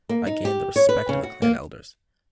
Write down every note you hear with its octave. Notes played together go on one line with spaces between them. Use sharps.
A#3
D#4
G4
C#5
B4
C#3
F#4
A#3